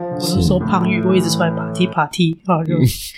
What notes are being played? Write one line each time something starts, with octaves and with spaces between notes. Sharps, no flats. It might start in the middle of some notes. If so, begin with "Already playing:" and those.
Already playing: F3
D3
F3
A2
A3
E3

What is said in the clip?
我是说，胖玉会一直出来爬梯爬梯啊，就